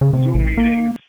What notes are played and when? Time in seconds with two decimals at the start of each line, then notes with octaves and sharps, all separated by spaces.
0.01 C#3
0.13 C3
0.35 A1
0.57 A#3